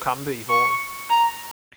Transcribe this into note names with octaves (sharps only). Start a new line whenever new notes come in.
C#6
A#5